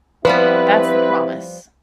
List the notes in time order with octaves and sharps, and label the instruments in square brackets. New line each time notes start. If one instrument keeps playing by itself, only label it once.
[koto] F3 G3 B3 [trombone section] C4 E4 G4 [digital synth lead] B4